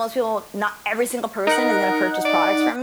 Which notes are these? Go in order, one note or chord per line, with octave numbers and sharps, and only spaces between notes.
D#4 A#4 F#5
D5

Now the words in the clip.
of those people, not every single person is going to purchase products from